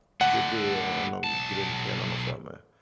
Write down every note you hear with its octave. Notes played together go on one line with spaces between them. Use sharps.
A2 D3 F#5
B1 A5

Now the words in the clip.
Det, det är en av grundpelarna för mig.